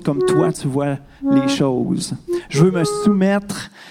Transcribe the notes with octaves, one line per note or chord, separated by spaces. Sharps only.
F#4
C#4
F4
G#4
A#4
G#4